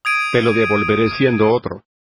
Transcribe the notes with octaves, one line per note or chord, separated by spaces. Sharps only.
D#6 G#6 D7 D#7